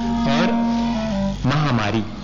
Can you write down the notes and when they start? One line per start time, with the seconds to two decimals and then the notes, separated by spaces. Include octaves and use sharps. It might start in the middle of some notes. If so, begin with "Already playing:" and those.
Already playing: A#3
0.95 A3
1.12 G3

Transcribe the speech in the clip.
और महामारी,